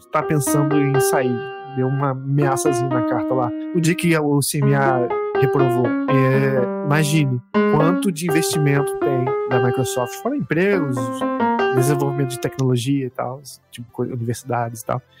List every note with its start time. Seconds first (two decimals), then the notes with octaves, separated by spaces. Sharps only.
0.22 G4
0.47 D#4
0.71 G4
0.94 G4
2.42 F4
2.66 F4
2.91 D#4
4.62 G#3
4.85 F4
5.10 G#4
5.35 G4
5.59 F4
5.84 C#4
6.08 C4
6.33 G#3
6.57 G3
7.54 G#3
7.80 C#4
8.29 G4
8.53 G4
8.77 G4
9.01 F4
9.27 G#4
9.51 G4
10.73 C#4
10.97 C4
11.21 C4
11.40 A#3
11.59 G4
11.77 F4